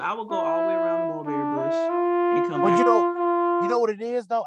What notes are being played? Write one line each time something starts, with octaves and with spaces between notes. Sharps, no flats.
E4
D4
E4
F4
F4
F4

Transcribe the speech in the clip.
I will go all the way around the mulberry bush and come back. but back. you know you know what it is though?